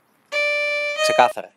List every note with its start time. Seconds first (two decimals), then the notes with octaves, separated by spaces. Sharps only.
0.32 D5
0.98 D#5